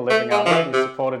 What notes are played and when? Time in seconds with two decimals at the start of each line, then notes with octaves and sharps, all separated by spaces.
0.10 A3
0.31 G#3
0.46 F3
0.52 E3
0.73 C3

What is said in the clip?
living out of it. He supported